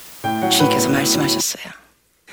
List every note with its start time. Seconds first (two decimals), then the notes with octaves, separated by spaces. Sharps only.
0.24 A2 G5
0.42 F#3 F#5
0.60 A2 B4
0.78 B3
0.97 A2
1.15 F#3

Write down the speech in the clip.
주님께서 말씀하셨어요.